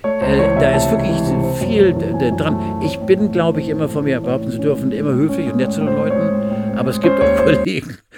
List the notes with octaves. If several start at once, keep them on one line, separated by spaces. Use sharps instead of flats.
A3 C#5
C#2 C5
E3 C#5
C3 E5
A3 A5
C#2
E3
C3
C4
F#2
A3
E3
C4 G#5
F#2
A3
E3
C4 C#5
A2
A3
E3
C4
A2
A3
E3
A2 C#5
A2
C#4
G#3
A2
A2
C#4
G#3
A2 C#5
A2
C5
C4
C#5
G#3
A2
A2
C4
G#3
C#4 C5
D#2 C#5
G#3 C5